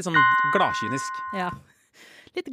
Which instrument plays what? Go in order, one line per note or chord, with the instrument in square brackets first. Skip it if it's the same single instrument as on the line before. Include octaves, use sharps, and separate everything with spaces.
[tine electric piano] C6 F#6 A#6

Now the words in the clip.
litt sånn gladkynisk. Ja. Litt